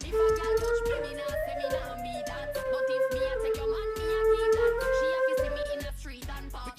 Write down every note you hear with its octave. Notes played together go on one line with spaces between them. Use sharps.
A4
A#4
D5
D#5
F5
D5
C5
F5
D5
C5
A4
A4
A#4
C5
D5